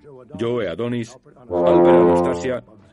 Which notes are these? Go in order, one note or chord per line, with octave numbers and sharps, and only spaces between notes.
F2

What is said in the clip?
Joe Adonis, Albert Anastasia